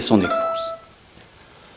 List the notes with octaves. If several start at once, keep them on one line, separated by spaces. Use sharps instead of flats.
D5
F5
E5